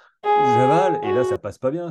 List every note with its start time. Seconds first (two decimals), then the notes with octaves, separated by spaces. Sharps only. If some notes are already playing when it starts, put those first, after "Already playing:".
0.25 G#4
1.04 F#4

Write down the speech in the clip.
J'avale et là, ça passe pas bien.